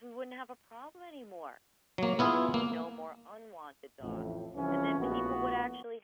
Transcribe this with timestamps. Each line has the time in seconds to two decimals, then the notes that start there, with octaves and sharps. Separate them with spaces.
1.98 F#3 A#3
2.19 B3 E4 F4 G#4
2.54 A#3
4.01 A1 F2 A2
4.55 C2 E3 F3 C#4
4.98 A#1 A2 A#3 B3 F#4